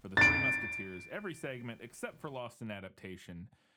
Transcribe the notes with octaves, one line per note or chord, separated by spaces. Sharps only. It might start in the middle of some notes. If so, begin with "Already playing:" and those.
A6 D7